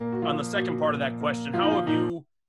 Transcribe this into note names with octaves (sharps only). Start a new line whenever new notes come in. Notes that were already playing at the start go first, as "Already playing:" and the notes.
Already playing: A#2 A#3
F#4
F3 F4
A#2 F#4
A#2
A#3
F3 F4
D#4
F4
A#2 D#4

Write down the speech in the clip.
on the second part of that question, how have you